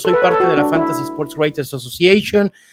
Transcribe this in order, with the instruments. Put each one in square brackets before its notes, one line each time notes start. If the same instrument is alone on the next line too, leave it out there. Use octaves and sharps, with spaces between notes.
[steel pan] A4
B4
C#5
A4
F#4
D4
E4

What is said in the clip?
Soy parte de la Fantasy Sports Writers Association.